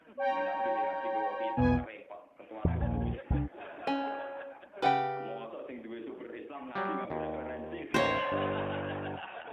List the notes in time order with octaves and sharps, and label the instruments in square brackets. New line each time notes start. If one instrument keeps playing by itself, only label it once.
[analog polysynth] C#5 G5 A#5
A#1 E2 B2 B3 G#5
[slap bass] E2 A2
A#1 D#2
C2 C#3 G#3 D4
[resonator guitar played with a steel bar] C#4 [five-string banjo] G#5
[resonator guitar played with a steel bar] C#3 G4 [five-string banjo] B4 F#5 G5
[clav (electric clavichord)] F#3 G3
D#2
[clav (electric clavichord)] A1 D#2 A#5 [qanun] C5 C#5
[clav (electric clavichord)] G1